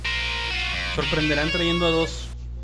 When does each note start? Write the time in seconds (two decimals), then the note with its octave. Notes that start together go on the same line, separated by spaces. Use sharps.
0.05 A#4 C5
0.50 F4 F#4
0.73 F2
1.02 D#3
1.21 A3
1.48 C#5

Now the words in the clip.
Sorprenderán trayendo a dos